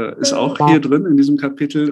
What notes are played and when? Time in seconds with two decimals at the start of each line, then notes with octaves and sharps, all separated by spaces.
0.23 C#4
0.60 D3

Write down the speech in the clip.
ist auch hier drin in diesem Kapitel.